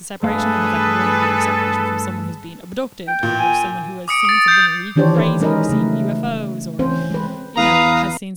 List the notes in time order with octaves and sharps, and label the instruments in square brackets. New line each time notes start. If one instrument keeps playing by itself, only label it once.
[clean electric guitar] G2 A3 F5 [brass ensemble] D4 G#4 B4 [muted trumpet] A4
[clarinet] G5
[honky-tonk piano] A#2
[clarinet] G#5
[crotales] D6 D#6 C#7 D7
D#6 A6
G6 C7
[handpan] D#3 E3 D4 G4 C5 C#5
D4 A4 B4 C5
G#3 C#4 D#4 A#4 B4 D#5
C#3 F#3 A3
E3 C4 C#4 C5
G#3 B4
[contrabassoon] E2 [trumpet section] B4 A#5 [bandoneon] F5 D#6